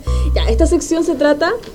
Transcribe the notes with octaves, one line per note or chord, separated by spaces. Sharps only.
B1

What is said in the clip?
Ya, esta sección se trata